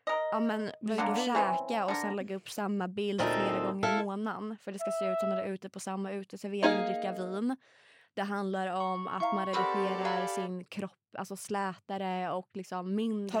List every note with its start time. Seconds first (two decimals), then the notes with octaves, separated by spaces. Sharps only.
0.07 A#4 D#5
0.98 D3 F#3 A#3
1.35 E3 C4 C#4
1.88 D3 A#4
3.18 D2 A#2 C4 D#4 A4 E5
3.83 E4 A4 E5 F5
4.81 E5
6.63 A#3 D#4 G#4 D#5 F5
8.80 C#6
9.20 E4 F5 A#5 C#6
9.53 A#3 C4 G4 A4 B4 D5 F#5 B5
10.05 F5 G#5 B5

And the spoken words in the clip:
ja, men, vara ute och käka och sen lägga upp samma bild flera gånger i månaden. För det ska se ut som när det är ute på samma uteservering och dricka vin. Det handlar om att man redigerar sin kropp alltså slätare och liksom mindre.